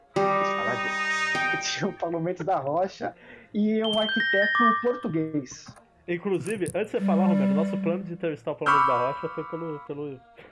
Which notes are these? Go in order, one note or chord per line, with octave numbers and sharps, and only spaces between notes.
G3 D#4
G5
G7
G6
A#6
A6
D6
G3
B5 C#6 D6 E6 F6 G6